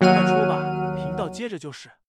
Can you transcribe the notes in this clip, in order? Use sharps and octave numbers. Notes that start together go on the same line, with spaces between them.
D#2 F#3 F#5 F6 D#7